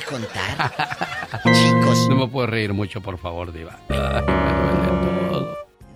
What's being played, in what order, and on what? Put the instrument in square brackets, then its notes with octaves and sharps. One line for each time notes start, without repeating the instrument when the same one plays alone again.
[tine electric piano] A#2 E3 A#3 C5 C6 B6
[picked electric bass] C#2 [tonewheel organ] G#3 D#5 [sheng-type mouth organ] D5
[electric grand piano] F#2 [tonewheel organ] F3 F#3